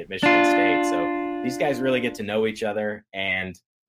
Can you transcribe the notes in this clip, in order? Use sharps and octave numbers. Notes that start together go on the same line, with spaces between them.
D4 F4